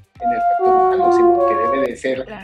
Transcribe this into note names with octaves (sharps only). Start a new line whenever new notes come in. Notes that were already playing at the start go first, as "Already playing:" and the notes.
F5
F#4
F4
C#5